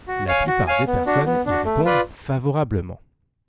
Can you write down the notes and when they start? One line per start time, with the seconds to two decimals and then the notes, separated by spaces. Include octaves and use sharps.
0.08 F#4
0.28 C#5 F5 G#5
0.47 F#4
0.67 C#5 F5 G#5
0.87 B3
1.06 D4 F#4
1.26 B3
1.46 D4 F#4
1.65 A3
1.85 F4 B4 D5